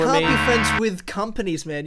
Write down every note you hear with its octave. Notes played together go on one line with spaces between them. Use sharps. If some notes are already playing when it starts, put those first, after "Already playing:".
D#2 D3 A3 D#4 A#5